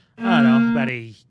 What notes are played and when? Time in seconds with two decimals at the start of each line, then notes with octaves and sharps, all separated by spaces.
0.19 A#3